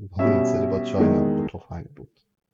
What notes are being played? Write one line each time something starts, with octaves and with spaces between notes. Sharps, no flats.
B2 G3 C#4 E5
E2 D#3 G#3